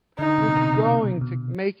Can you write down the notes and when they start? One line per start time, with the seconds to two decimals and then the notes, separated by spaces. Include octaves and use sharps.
0.18 D3 D#4
0.38 C3
0.49 B2
0.57 C3
0.76 B2
0.95 B2
1.21 B2